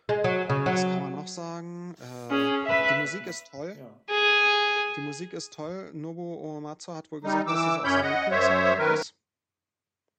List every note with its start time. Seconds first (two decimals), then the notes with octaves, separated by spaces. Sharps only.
0.09 G#3
0.24 F#3
0.49 C#3
0.66 F#3
2.30 C#4 G#4
2.66 B4 E5
4.10 G#4
7.24 G3 D#4
7.47 E3 D6 E6
7.84 F#2 C#4 C#5 B5 G6
8.03 D#5 F#5
8.31 F#2 C5 C#5 E5
8.79 D#3 A#4 B4